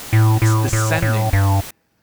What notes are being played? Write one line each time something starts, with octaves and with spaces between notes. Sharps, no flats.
A2
A2
A2
A2
G2